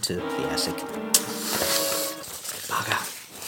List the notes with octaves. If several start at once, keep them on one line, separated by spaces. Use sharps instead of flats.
D#3 E3 C4 C#4 D#4 A#4
D#3 G3 A3 A#3 D4
E3 D#4 C#5